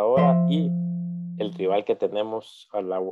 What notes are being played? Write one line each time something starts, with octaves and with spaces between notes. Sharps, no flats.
F3 E5 C6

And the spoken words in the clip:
ahora y el rival que tenemos